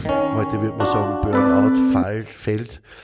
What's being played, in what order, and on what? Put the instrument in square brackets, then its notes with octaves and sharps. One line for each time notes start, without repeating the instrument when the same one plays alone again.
[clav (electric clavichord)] D#3 C#4
D4 F4 F#4
[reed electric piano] C4 [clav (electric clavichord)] A4 B4 D5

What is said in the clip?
heute würde man sagen, Burnout fall, fällt.